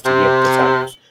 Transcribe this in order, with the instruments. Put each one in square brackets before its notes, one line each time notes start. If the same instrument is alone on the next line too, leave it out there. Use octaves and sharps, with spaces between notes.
[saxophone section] C3